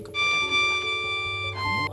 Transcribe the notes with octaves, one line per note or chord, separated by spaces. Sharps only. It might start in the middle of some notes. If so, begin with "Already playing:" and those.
D6
D6
D6
C6